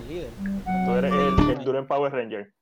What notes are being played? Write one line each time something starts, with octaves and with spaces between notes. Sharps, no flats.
G3
F#3 F#5
D6
D1 C#4 D4